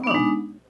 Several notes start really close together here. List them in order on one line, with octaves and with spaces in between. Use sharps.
B3 D4 D#4 G#3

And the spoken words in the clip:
não.